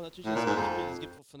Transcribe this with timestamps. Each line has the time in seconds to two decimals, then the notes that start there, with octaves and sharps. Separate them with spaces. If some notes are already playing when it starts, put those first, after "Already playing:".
0.25 A2
0.35 A#2
0.46 G#2
0.56 F2